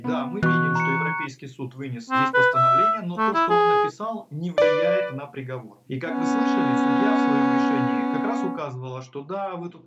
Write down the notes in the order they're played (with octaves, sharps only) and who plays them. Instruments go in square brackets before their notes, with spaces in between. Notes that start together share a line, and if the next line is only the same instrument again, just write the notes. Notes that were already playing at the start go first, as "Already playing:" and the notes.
[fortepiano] B3
[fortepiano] B2 [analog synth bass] E3 [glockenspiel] C#6 F#6
[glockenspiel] A#5 C#7
[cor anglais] C4
B4
E5
A3
E4
G#4
[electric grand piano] B4 D5
[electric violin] B3 C#4